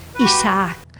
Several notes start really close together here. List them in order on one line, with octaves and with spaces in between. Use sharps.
B4 F#4 G4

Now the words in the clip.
Isaac,